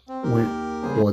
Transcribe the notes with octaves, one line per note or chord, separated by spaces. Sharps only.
C4
D#2 D#3 A#3 G4 A#4
C#3 G3 A#3 C#4 G#4 C5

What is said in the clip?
went for